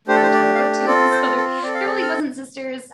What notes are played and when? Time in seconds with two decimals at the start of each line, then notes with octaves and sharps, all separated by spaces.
0.07 A3 D4 G4 C5
0.15 A4
0.22 C5
0.33 D5
0.55 F5
0.60 D5
0.85 C4 F4 A4 D5
1.11 C5
1.37 A4
1.62 C4 A4 D5
1.74 F5
1.86 D5
2.02 F6